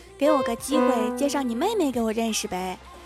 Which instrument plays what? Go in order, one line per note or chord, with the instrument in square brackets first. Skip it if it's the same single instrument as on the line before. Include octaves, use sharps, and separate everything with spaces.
[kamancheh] C5
[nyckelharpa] B3 [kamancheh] C5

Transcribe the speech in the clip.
给我个机会介绍你妹妹给我认识呗。”